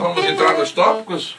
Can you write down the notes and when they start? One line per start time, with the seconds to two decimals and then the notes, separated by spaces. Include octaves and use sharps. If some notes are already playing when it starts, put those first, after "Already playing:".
0.17 F#4
0.22 G4
0.37 F#4
0.53 E4
0.84 A3